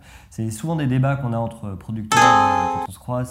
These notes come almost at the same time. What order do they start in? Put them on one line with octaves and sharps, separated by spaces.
A4 G#4 C4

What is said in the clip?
c'est souvent des débats qu'on a entre producteurs euh, quand on se croise.